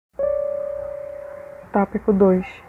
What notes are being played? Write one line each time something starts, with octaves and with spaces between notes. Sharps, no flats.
C#5 D5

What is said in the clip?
Tópico 2: